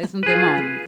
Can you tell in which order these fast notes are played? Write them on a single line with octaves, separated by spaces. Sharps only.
B4 G#4 F4